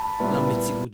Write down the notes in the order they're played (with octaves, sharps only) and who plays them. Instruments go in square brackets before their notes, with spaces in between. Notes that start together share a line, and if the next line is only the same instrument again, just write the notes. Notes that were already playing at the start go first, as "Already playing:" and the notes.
Already playing: [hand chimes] A5 B5
[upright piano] A#2 G3 B3 E4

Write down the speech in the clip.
למציאות.